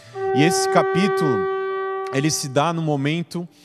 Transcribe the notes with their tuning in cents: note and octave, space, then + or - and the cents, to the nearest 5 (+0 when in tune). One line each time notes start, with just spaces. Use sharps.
G4 -35